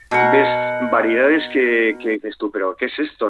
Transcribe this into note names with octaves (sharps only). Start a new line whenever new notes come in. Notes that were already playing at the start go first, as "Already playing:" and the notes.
B2 A#4 F#5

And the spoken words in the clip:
ves variedades que, que, dices tú, pero ¿qué es esto?